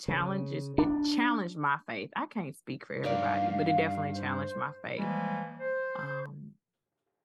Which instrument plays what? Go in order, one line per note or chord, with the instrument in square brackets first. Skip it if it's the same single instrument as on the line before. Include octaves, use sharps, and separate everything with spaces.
[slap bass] C#3
D4
[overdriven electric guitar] G2 [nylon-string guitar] D#4 A#4 D5 [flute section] F5
[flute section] C5
[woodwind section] E3 F3 G3 G#3 A#3
C5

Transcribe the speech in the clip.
challenges it challenged my faith. I can't speak for everybody, but it definitely challenged my faith. Um